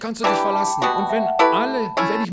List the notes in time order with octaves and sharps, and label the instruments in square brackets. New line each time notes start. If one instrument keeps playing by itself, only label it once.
[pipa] E3 G3 D4 G4 [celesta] D6
[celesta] B5
A5
G5
[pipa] B2 G3 B3 F#4 [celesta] F#5
[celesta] A5
G5
E5
F#5
[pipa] A3 E4 G4 B4 [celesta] A5
[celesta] B5
[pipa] A3 C#4 E4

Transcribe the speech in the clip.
kannst du dich verlassen. Und wenn alle, wenn ich